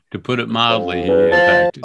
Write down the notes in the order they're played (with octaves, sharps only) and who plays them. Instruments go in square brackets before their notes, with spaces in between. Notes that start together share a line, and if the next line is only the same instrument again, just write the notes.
[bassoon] F2
E2
[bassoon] F3 [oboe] A5